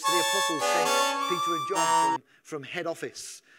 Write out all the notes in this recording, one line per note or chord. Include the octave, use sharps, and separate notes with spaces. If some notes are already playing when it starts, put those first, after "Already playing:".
C#5 A5 C#6
B3 D4 G#4
C#4 A5 C#6
D6
E3 A#5